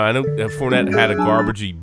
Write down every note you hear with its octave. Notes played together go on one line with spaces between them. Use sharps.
D3 A4
A6
G3 G#3 A#3 C#4 F#4
G#4 E5 E6 F#6 G#6 D7
F#3 D4 G#5 A5 E6
B5 A6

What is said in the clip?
I know Fournette had a garbagey